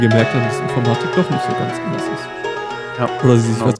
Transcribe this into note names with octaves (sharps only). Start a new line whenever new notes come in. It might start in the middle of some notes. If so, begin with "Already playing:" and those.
Already playing: G#3
E4
C#3 F#4
C#3
C#3
G#4
B2 A#4
G#4
F#3
F#4
B2
F#4
B2 E4
F#3
F#4
G#4
F#3
G#3 A#4
G#4
B2 A#4
B2
F#4
B2 G#4
B2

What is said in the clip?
gemerkt haben, dass Informatik doch nicht so ganz ihrs ist. Ja, Oder sie sich genau. was